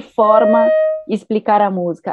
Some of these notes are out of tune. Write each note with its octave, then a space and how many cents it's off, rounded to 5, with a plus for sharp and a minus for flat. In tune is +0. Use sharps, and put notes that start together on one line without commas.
D#5 +10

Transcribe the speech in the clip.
forma explicar a música.